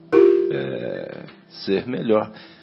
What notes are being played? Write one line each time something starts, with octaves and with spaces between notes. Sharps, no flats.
E4 F4 G4 A#4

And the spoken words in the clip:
é, ser melhor,